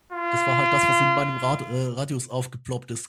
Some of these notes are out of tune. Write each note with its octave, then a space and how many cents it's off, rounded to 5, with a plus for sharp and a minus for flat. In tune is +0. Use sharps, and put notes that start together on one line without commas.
F4 -30